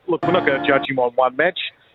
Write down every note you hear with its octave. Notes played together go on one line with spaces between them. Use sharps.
D2 D3 F3 F4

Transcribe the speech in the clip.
Look, we're not going to judge him on one match